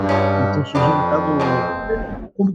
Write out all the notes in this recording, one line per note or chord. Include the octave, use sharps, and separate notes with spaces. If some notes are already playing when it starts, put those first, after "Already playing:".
Already playing: G2
B2 G#3 C#4
F2 G3 B3 D4
B2 G#3 C4